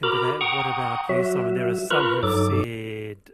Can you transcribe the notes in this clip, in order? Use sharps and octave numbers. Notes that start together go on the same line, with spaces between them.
F#4 A#4 A#5 B5 D6
F#5 G5 A#5 C#6 D#6
F#3 F#4 E5
F4 A#4 B4 A#5 B5 C#6
G2 F#3 D#4 A4 D6